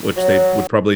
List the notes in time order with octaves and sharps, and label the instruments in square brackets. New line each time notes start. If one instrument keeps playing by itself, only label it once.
[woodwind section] F#3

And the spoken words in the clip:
which they would probably